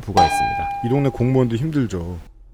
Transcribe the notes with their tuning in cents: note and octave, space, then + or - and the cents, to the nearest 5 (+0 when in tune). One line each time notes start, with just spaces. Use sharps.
G5 +40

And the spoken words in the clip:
부과했습니다. 이 동네 공무원도 힘들죠.